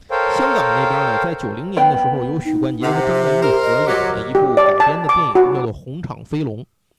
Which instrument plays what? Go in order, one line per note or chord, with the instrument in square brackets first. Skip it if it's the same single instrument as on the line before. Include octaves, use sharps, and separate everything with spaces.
[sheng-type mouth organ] A4 A#4 C5 C#5 F5 G5
[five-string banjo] B3 G5
[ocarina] D#4
[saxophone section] C3 [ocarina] F#5
[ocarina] G4
[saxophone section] A#4 C5
[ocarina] D#5
[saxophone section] F#3 G4
[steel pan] G4
D5
A5
D6
F#4